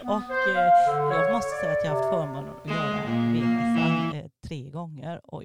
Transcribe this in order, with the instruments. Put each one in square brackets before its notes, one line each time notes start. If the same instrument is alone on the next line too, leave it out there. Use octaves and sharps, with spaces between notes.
[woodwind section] B3
C5
F5
D3
C#5
D5
C3
[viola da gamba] G#3
A#2
A#3
E3